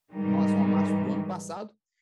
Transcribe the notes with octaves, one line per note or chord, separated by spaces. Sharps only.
G#2 D#3 E3 G3 G#3